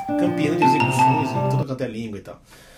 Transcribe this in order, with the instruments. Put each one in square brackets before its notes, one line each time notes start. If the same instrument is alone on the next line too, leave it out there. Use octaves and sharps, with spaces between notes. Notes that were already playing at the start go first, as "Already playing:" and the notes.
Already playing: [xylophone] G5
[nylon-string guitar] D4
F3
F3
[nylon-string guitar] C4 [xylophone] A5
[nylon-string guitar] C3 [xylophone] A#5
[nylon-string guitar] C3 [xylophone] A5
[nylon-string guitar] C3
G3